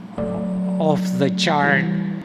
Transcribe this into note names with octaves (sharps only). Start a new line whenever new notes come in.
F#3 A3 D5
E3 G3